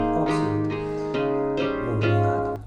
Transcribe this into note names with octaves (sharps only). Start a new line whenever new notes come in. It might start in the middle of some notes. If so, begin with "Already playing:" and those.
Already playing: A#3 D#4 G#4 C5
D#3 G#3 D#4 G4
G#3 D#4 G#4
C#3 G#3 D#4 G#4
G3 C#4 G#4 C5
G#3 C#4 F4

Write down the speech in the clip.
abszolút hát mondani hogy